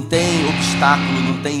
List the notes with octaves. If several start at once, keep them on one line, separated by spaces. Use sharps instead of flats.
F3 C#4